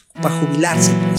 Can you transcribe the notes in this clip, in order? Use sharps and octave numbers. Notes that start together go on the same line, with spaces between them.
E3
A#2 E3 F#3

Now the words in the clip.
para jubilarse, pues.